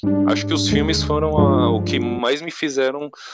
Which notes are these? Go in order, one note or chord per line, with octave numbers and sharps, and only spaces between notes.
G#2 G3 D4
D#2 D3 G#3
G2 F3 G#3 D4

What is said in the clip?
acho que os filmes foram a, o que mais me fizeram